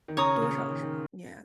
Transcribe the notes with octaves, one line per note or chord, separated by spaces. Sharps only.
D#3
C#3 C#5 A#5 D#6
A#2
C#3
D#3
D#3